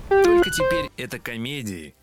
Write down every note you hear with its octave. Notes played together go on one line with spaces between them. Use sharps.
G4
F4
F#6
C5